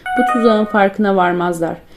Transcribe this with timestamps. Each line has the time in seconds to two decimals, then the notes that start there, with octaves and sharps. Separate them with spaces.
0.06 F#5
0.17 F#5
0.29 D#5